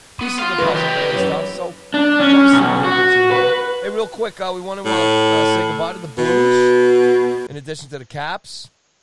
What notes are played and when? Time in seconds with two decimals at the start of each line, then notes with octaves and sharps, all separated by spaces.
0.21 B3
0.39 F4 F5
0.58 E3 F#3 B4 D#5
0.76 G4 A#4
1.11 F#2 E3
1.94 D4
2.20 C#4
2.52 B1
2.84 F#4
3.31 B4
4.85 A2
6.18 B2